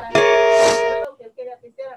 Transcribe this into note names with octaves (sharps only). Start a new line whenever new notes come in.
G#4 A#4 C#5 E5